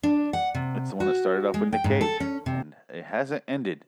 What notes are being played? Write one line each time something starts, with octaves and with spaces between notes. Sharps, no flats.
D4
F#5
C3
F#4
G#3
G5
G#2
A4
C#4
C3